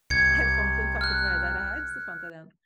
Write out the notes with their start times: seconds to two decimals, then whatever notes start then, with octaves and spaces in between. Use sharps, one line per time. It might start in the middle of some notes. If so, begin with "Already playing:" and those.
0.10 C2 G#6 C#7
1.01 F6 F#6